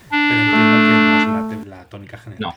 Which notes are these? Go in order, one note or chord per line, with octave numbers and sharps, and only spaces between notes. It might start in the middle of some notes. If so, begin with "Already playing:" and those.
D4
A3